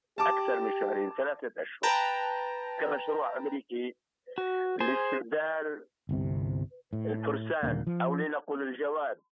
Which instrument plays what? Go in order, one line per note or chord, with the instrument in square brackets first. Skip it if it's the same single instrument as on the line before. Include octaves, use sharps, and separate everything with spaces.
[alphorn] G4 [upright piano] A5 D6
[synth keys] B4 G5 A5 A#5
[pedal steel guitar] F#4
G#4 C5 G#5
[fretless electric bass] G1 C2 C3
A2
D#1 D3 A#3
F3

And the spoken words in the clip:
أكثر من شهرين ثلاثة أشهر. كمشروع أمريكي لاستبدال الفرسان أو لنقل الجواد